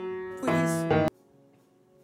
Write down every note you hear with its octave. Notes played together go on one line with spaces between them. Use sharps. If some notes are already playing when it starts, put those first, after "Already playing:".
Already playing: F#3
E3
D#3